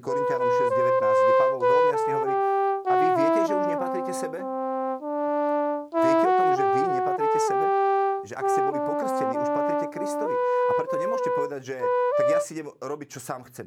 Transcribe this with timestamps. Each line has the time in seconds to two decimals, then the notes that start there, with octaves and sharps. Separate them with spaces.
0.08 B4
0.39 B4
0.71 C5
1.01 C5
1.62 B4
1.93 A4
2.25 G4
2.86 F#4
3.16 E4
3.48 D4
3.79 C4
4.40 C4
5.03 D4
5.94 E4
6.25 F#4
6.56 G4
6.87 F#4
7.19 A4
7.48 G4
8.41 G4
8.72 D4
9.03 C4
9.34 D4
9.96 D4
10.27 B4
10.88 C5
11.19 B4
11.81 B4
12.12 D5